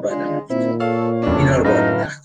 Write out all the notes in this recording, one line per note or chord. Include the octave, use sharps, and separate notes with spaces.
C#3 G#3 D4 F4
A#2 D#3 C4 E4
A4 C#5 F5
F1 B2 C#4 D4
F#2 A2 G#3 D#4 B4 F5 A#5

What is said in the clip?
بعدم مرد. اینا رو باید نقد